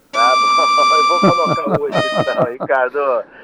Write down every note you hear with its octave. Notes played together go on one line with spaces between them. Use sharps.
D6
D#5